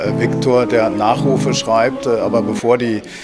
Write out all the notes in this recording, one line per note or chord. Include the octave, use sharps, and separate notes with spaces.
C3 E3 A3
D#4
C#4
C3 D#3 G#3 D4
C#4
D4
C#4
C4
C#4
D#4
B2 G#3 D4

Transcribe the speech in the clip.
äh, Viktor, der Nachrufe schreibt, äh, aber bevor die